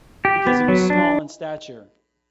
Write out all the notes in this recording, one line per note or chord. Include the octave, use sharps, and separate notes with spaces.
G4
B3
F#3
D4